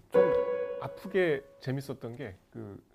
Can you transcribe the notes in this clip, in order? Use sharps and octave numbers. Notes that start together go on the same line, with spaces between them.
B4 C#5